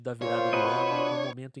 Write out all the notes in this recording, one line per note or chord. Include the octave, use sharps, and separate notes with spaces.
A#2 F4 C5 C#5
C3 F#4 B4 D#5
D4